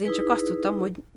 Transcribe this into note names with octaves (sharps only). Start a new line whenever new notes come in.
D#4 E4 G#4 B4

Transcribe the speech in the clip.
Én csak azt tudtam, hogy